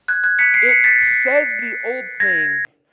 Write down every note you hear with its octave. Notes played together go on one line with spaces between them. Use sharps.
F#6 G#6
F#6 G#6
B6 C#7
C7 D7
B6 C#7
A6 B6
G#6 A#6